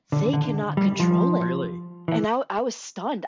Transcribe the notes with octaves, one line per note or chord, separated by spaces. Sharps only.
D3
D3
G3
F3
E3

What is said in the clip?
they cannot control it. really And I, I was stunned.